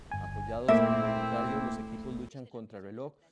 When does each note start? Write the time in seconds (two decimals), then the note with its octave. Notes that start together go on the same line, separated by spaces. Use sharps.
0.11 G1 G#5
0.69 A#2 A3 A#3 C4 E4 E5 D6